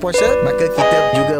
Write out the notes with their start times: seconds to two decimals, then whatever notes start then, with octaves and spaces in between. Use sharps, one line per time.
0.14 B4 D5
0.77 G#4 D#5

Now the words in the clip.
puasa maka kita juga